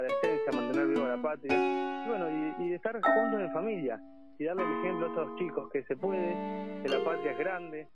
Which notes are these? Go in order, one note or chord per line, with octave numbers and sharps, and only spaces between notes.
C#5
A4
D4
E4
B3
C#4 F#4 D#7
C#4 E5 G5 E6
A#3 E4 G#4 C6
G3 A3 D4
F4 G4 G#4 A#4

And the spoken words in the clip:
la esencia, mantener viva la patria y bueno, y, y estar juntos en familia y darle el ejemplo a esos chicos que se puede, que la patria es grande,